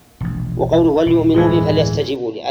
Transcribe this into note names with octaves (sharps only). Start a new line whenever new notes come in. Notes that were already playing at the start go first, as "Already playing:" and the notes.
E1 A#1
D#1 C#3
D1 E2 G2 E3 G#3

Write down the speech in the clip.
وقوله وليؤمنوا به فليستجيبوا لي.